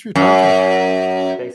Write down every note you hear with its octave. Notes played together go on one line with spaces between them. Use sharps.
F#2